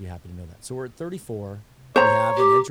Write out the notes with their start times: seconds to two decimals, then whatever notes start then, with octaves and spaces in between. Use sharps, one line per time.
1.96 C5 C#5 A#5
2.37 G4